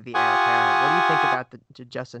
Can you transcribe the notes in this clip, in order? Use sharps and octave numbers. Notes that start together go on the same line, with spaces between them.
F4 G4 F#5 G#5 C#6 D#6